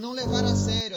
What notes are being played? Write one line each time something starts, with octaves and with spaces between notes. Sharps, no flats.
G1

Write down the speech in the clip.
não levar a sério